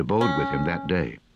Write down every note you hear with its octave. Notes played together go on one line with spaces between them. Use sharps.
C#4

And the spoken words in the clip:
abode with him that day,